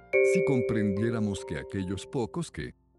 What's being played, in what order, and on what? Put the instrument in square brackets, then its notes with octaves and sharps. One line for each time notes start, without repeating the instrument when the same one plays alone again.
[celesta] G4 C5 D5 C#7 D7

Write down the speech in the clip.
Si comprendiéramos que aquellos pocos que,